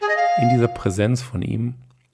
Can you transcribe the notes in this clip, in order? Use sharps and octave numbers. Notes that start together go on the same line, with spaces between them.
G#4
D#5
F5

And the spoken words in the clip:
in dieser Präsenz von ihm,